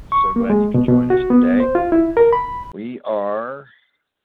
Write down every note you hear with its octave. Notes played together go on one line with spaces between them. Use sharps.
C#6
A#3
G#3
B2
B2
F#4
B3
C5
F4
E4
A#4
B5